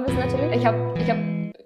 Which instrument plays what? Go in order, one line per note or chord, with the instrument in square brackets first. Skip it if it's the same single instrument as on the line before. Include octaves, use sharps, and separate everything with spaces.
[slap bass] F2 A2 C#3 [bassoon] B3
[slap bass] A#2
E3 G#3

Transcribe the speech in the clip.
müssen natürlich. Ich habe ich hab